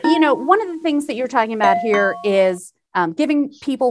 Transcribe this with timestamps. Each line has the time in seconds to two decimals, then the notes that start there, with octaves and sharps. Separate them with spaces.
0.04 E4
1.64 F5
1.94 C#6